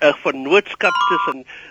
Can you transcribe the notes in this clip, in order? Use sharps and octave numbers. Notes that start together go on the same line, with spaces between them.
F6
C6
B5
D6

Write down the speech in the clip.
'n vennootskap tussen